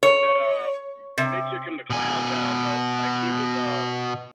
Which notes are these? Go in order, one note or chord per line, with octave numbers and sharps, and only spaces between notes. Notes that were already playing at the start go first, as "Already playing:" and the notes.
C#5
C3
B2 G#5